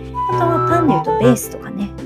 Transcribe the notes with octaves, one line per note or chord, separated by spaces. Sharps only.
B5
B2
E6
D#3 B5
A4 B4
C3 C5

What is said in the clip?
あとはパンでいうとベースとかね。